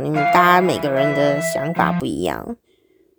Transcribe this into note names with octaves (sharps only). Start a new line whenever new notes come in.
E3 F5
E5
F3